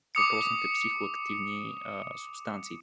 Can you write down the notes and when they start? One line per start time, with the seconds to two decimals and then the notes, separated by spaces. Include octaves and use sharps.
0.15 D6 D#6 C#7